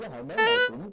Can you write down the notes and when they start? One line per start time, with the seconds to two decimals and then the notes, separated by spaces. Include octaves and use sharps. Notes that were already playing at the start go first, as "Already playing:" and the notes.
0.38 A4
0.47 A#4
0.57 B4